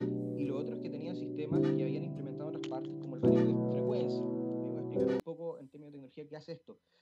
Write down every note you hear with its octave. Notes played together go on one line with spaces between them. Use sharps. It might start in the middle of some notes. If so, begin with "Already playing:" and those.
Already playing: B2 F#3 A3 D4 G4
D3 G3 C4 E4
B2 F#3 A3 E4
G3 C4 F#4 B4